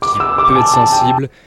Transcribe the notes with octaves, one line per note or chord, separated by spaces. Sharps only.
D6
E6
D6
A5
A5
G5